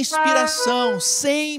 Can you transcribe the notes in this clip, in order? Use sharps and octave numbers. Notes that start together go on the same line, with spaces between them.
D#4
B4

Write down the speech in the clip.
inspiração, sem